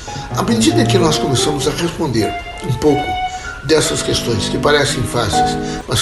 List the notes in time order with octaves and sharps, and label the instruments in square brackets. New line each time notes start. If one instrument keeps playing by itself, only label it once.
[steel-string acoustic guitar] G#5
B2
A2
A#2
A#2
A#3
F4
G4
F#3
F3
[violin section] F5
A4
F#5
[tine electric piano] F6 F#6
[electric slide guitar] G2 E5 [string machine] D3 B3
[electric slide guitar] D#3
[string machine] G#3 [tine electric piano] B3 G#4 A#4 [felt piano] F#5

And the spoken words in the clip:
À medida que nós começamos a responder um pouco dessas questões que parecem fáceis, mas